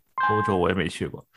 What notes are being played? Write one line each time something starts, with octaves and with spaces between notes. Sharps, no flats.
G#5 C6 G6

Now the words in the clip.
欧洲我也没去过。